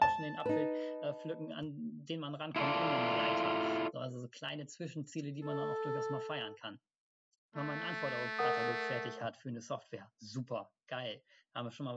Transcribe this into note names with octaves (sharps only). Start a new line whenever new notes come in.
A5
D#4 B4
E4 F4 A4 D5
A4
A3
A#4 F#5 D#6